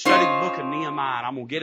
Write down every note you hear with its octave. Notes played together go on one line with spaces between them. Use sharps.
C#4 D#4 F4 C5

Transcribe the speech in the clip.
study the book of Nehemiah and I'm going to get